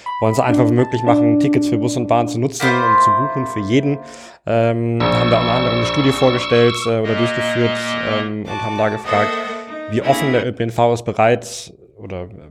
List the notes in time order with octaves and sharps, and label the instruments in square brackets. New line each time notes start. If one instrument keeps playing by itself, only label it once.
[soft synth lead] B5
D4
A5
D4
[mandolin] A#3 E4 F4 C5
[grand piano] A#1 [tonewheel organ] C#6 E6
[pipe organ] A#2 A#3 D#5
[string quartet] F#4 A5 D6
A#3 A4 C5 D#5 E5 F#5
D#4
A#3 C#4 D4 E4 G#4 A#4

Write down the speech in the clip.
wollen es einfach möglich machen, Tickets für Bus und Bahn zu nutzen und zu buchen für jeden. Ähm, haben da unter anderem eine Studie vorgestellt äh, oder durchgeführt ähm, und haben da gefragt, wie offen der ÖPNV ist bereit oder